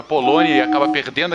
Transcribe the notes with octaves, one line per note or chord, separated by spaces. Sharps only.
D#4 F#5